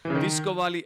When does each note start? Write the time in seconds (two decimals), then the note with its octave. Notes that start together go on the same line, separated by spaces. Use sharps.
0.05 E3
0.10 C#3
0.15 D#3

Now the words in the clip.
తీసుకోవాలి?